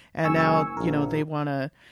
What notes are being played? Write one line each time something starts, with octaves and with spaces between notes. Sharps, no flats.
F#1 G#5 C#6 E6
A#1 A#4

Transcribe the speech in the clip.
And now, you know, they want to